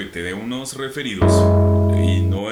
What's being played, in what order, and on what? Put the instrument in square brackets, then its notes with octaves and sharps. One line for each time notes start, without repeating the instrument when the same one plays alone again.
[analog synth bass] F#2 [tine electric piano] G#3 E4